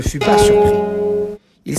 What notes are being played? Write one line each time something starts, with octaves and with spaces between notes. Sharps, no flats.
F#2 G#3 G#4